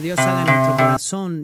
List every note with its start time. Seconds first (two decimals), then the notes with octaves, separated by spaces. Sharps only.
0.18 C3
0.48 C3
0.78 C3